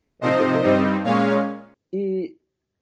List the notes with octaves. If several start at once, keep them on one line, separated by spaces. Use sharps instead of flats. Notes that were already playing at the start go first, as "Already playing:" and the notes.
C3 F3 C4 D#4 C5 D#5
G2 G3 C4 D#4
A#2 G#3 C#4 C#5 F5